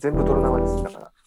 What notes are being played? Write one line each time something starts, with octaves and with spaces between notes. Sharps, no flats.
E1 E3 G3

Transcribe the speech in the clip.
全部泥縄です。だから。